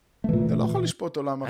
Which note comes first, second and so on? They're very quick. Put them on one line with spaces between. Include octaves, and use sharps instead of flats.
A3 E3 A#2